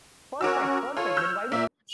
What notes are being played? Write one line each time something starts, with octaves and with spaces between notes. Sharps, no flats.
C#4 F#4 A#4 D6 E6
F4 A4 C#5
E6 F6 G6
A#2 A#3 E5